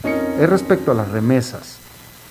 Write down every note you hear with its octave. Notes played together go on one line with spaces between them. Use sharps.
F2 C#4 D#4 A#4 C#7